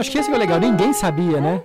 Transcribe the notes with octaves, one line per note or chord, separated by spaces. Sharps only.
G#4
G#4
F#4
E4
G#4